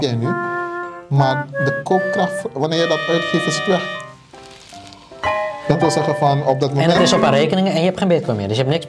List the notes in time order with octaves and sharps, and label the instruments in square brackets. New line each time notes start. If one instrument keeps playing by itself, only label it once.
[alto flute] F4
D4
C#5
D5
[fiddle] D5 D#5
[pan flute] D#5 [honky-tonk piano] G#5 B6 [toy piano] A5 C6
[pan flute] D5
[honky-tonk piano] G5 B5
[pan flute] B3 [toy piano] G4 E5 [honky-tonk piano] C6 G#6 A#6
[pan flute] A3 [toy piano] G4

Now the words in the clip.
jij nu. Maar de koopkracht, wanneer je dat uitgeeft, is het weg. Dat wil zeggen van op dat En moment... het is op een rekening en je hebt geen bitcoin meer, dus je hebt niks